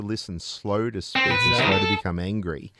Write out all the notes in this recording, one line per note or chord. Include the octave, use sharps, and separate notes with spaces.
C4
B4
C2 D#3
A4